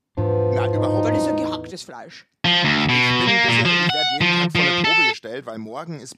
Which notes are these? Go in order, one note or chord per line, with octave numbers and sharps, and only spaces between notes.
E2 G#2 F3 D4
A2 D#4
F3
D2
B2
A#3
A#2
F3
F#5
F3
F3
A4